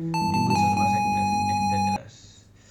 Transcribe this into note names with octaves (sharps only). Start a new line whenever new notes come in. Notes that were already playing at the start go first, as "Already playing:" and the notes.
Already playing: E3
A5
G1
A5
G2 A5
G#5
G2 G#5
G1
G1
G1